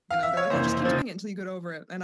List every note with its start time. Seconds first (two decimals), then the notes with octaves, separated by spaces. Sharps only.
0.11 F5
0.23 E5
0.37 C#5
0.50 F2 C3 E3 A#3 C5
0.84 C#3 F3 C4